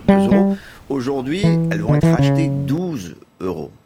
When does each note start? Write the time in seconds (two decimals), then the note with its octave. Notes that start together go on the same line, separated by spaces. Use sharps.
0.08 G3
0.31 G3
1.43 E3
1.89 D3
2.03 E3
2.19 C#3